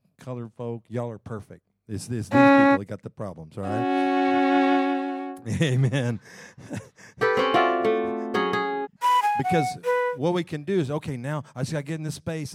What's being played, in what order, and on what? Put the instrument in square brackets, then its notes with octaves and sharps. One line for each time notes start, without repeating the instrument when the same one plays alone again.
[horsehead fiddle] C#4
[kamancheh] C#4 F#4
[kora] G4 A4 B4
C4 C#4
F4 F#4 D5 E5
A3
F#3 C#4 G#4
G#4
[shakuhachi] B5
G#5
F#5
B4